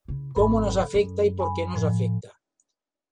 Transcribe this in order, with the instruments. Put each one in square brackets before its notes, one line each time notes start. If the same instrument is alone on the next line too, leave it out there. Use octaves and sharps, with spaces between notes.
[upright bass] C#3 E4
[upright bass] G#1 F2 [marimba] A4 B5
[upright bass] F#2
[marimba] G#5 B5
A2 F3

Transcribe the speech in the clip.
cómo nos afecta y por qué nos afecta.